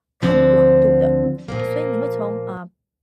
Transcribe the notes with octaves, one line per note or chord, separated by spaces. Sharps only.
D2 D3 F3 C4
A#2 F3 A#3